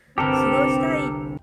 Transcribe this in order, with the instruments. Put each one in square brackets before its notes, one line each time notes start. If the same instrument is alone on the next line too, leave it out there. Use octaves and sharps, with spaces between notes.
[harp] G1 C2 [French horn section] C4 [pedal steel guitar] G4 A4 A#4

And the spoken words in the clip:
過ごしたいって